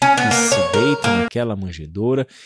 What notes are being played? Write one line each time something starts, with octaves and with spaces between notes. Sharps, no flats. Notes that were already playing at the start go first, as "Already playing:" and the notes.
C#4
B3
A#3
C#5
A#4
A#3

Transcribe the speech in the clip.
que se deita naquela manjedoura